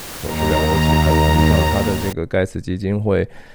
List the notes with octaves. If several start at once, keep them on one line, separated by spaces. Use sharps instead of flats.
D#2 A#5